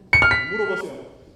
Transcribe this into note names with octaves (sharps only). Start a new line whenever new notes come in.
C#7
F6
B6